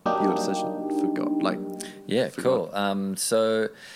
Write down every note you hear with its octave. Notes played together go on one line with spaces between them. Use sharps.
F#3 G3 A#3 D4 D#4 G4